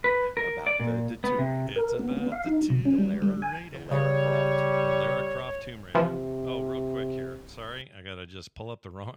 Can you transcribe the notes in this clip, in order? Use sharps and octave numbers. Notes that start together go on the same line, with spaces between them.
B4
A#4
D5
A#2
B3
C3
A#4
B3
B3
F5
D#4
C3
C#4
G3
G3
G#5
C#3 G3 C#5
C3 E3 F3